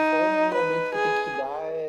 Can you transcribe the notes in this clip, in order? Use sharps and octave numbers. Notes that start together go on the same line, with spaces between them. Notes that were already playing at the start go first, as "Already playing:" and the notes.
Already playing: D#4
B4
G#4